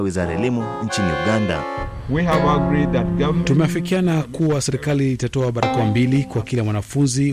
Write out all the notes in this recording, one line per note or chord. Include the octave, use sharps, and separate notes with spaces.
F2 B2 E3
C#3 F3 G#4
F4 C5 C#5 F#5 G5
C#4 A4 D5
C3 F3 C#4 E4
C4